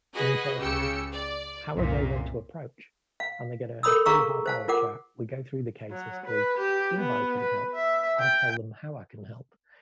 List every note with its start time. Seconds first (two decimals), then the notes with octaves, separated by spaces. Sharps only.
0.14 F#4 G#4 B4 D#5
0.59 C#2 C#3 G4 E6 C#7
1.12 D5
1.73 C2 F#2 A#2
3.20 F5
3.83 A4 A#4 C#5 B5 D#6 E6
4.06 G#4 F5 A#5 C#6 E6
4.46 C5 F5 A5
4.68 F4 A#4 F#5 D6
5.91 F#3
6.26 B4
6.58 G4
6.97 B3
7.40 B4
7.74 E5
8.20 G5